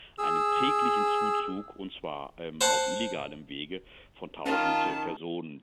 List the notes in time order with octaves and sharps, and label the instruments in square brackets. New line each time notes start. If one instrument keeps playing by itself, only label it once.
[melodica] G#4 E6
[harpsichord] C5 F#5 A5 C6
[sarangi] D#3 [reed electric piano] C#4 [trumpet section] F4 [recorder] A5